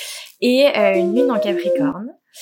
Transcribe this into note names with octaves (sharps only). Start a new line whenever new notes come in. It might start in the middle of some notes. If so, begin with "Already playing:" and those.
E5
F4
B4
D#5
F4
C5
C#4